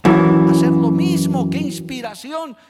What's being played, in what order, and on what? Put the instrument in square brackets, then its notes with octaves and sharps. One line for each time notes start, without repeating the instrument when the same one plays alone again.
[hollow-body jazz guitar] F#2 E3